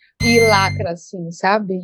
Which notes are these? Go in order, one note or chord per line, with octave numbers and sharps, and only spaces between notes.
G1 C7